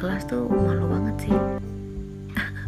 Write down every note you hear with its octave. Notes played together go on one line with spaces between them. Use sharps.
D3
G3 C4 G4
D3
G3 C4 G4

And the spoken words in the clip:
kelas tuh malu banget sih.